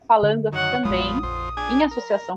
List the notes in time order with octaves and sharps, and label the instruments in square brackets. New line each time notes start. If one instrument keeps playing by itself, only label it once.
[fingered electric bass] D3
[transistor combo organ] F#2 D#3 [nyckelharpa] C#5 F#5
[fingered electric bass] A1 G#3 [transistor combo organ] F2 F3 B3 [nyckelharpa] D#6
[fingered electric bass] A#1 [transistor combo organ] F2 C5
[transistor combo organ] D4 G#4 G#5
A#4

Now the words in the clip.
falando aqui também, em associação